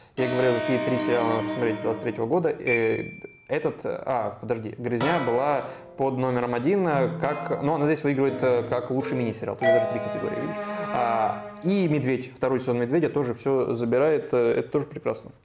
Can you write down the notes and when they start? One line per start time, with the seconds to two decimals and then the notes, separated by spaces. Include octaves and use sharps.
0.19 G3 D#4 E5
2.67 D7
5.00 F3 G3 A#3 B4 E5
6.91 C3 E3 A3
7.24 F5 G#5 A#5 C6 D#6 E6
8.27 A2 C3 F3 B3 D#4
9.00 C4 A4 A#4 C#5 D5
9.61 G#3 B4 E5 G5